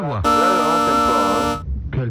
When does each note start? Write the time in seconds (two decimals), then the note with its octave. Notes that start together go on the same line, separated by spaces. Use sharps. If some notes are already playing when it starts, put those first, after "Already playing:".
0.25 A#3 D4 E6